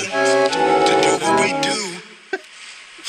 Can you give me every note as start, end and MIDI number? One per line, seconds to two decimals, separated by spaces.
0.13 0.46 48
0.13 0.46 61
0.13 0.46 73
0.13 0.46 76
0.13 0.46 80
0.49 1.14 39
0.49 1.14 52
0.49 1.14 61
0.49 1.14 69
0.49 1.14 78
1.23 1.45 40
1.23 1.45 48
1.23 1.45 56
1.23 1.45 64
1.23 1.45 80
1.46 1.73 39
1.46 1.73 61